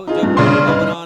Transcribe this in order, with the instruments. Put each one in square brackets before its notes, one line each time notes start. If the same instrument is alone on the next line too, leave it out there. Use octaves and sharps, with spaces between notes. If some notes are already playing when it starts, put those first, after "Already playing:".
[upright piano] D#4 F4 G#4
G2
[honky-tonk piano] C#3 D4 C6
[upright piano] D#4 B4 [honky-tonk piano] F6